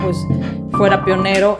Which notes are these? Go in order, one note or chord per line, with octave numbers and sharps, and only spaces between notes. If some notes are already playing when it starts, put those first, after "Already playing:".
Already playing: F#1 F#2 D#3 C6
F#2 D#3 A3 C4
D2 C3 G3 D6
D6
D6
C6
F#3 A#3 D6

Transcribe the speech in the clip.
pues fuera pionero